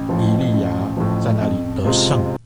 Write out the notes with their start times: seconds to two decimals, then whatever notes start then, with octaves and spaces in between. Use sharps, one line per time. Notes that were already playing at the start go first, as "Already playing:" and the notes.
Already playing: A1
0.09 A2 F3
0.53 A1
0.97 A2 F3
1.41 F2
1.84 C3 G#3 C4 F4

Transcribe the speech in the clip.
以利亚在那里得胜，